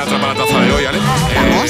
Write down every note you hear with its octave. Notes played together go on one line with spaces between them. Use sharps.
G#2 B4
A4
F#3 A3 C#4
B4
G#2 B4
F#3 A3 C#4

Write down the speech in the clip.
atrapa la taza de hoy, ¿vale? Vamos.